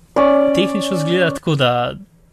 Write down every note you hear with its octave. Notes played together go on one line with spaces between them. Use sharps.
C#4 D5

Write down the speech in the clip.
Tehnično zgleda tako, da